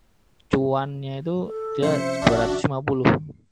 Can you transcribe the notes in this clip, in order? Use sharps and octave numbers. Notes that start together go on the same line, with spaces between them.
A4
C3 F3 C#4 C5 E5 C#7
G#1 D4 F#4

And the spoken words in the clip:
Cuannya itu dia 250.